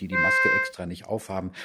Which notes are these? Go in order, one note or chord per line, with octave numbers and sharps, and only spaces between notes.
C5